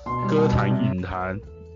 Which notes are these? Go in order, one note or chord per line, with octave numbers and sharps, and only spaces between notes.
B2 C6
G3
B2
G3
C3